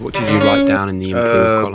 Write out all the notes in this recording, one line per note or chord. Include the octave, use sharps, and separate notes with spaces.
G3
F#3
D3
F3
C#4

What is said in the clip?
What did you write down in the improve Uh, column?